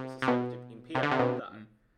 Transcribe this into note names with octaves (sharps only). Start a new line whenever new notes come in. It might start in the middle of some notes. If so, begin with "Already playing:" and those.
Already playing: C3
C3
B2
C3
D3
C3
B2